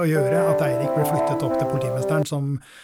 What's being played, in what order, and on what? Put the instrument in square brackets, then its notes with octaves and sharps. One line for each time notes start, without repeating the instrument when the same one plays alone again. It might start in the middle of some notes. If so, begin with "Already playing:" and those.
[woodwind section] G3
D3
D3
E4
C4
D3
E4
E4
C4
C3
G3
G3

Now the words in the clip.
å gjøre at Eirik ble flyttet opp til politimesteren som en